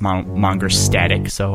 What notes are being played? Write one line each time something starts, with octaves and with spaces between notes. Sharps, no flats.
F#2
G1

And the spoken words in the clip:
mon- Monger static. So